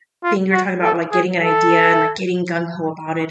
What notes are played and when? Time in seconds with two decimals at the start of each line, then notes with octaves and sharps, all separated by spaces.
0.24 F4
0.52 F#4
0.82 A4
1.12 G#4
1.42 A4